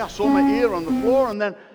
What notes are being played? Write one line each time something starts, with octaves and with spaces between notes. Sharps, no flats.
C#4
C4